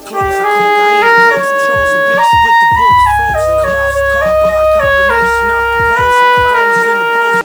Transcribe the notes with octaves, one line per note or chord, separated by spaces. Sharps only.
G4
G#4
A#4
C#5
A#5
A#5
B5
G#5
D#5
C#5
C#5
D#5
D#5
C#5
A#4
B4
A#4
A#4